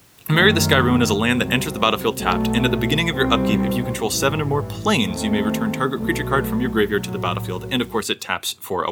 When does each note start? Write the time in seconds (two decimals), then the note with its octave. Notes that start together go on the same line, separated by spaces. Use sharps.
0.29 F#1 F#2 D#3 A3
1.23 C2 C3 F#3 C4
2.17 B1 B2 F#3 A3
3.12 C2 B2 G3 C4
4.06 A1 G2 E3
5.01 D#2 D#3 A3 C4
5.94 B1 B2 A3
6.89 B1 A2 F#3